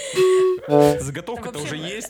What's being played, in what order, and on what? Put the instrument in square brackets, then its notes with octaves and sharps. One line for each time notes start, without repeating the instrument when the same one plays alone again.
[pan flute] F#4
[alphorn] D3 [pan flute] B4